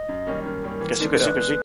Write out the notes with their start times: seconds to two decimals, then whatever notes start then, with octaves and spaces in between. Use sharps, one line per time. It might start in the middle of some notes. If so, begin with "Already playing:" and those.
Already playing: D#5
0.08 F#2
0.27 D#3 G3 A#3 C#4
0.45 F#2 A#4
0.63 D#3 G3 A#3 C#4
0.81 E3
0.99 G#3 B3 D4
1.18 E3 B4
1.36 G#3 B3 D4